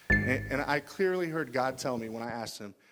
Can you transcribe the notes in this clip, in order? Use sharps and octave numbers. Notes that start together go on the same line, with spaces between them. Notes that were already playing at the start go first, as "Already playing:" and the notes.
G#1 A6 C7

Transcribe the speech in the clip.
And, and I clearly heard God tell me when I asked him,